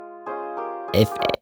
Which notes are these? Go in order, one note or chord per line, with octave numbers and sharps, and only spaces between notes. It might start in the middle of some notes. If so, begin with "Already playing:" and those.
Already playing: G#3 F4
G#3 C#4 F4 G#4 C5
G4 A#4
F4 G#4
G4
G3 C#4 F4 G#4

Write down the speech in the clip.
if